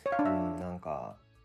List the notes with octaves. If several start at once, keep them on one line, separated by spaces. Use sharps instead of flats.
C#5
F5
D4
E5